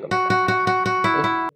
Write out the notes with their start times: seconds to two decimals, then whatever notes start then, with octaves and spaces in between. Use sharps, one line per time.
0.11 F#4
0.30 F#4
0.48 F#4
0.67 F#4
0.86 F#4
1.04 E4
1.24 E4